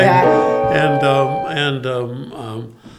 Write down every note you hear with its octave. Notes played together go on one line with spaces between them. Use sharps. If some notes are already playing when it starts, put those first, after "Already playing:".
C3 G5
B3 D#4 A4 C#5